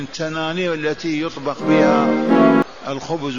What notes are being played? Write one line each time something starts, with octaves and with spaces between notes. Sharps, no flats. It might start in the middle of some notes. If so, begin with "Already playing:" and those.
D#3 G3 A#3 D#4 C5
E3 F#3 A3 A#3 C#4 E4